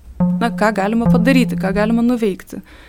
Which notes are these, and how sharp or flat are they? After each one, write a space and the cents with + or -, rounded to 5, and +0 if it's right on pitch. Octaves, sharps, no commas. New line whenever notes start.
F3 +40
F3 -15